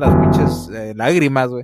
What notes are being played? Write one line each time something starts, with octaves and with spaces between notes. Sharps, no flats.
G1 F#2 E3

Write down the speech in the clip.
Las pinches eh, lágrimas, güey.